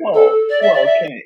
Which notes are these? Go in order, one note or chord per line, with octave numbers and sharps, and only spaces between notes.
A4
D5
E5
D5
E5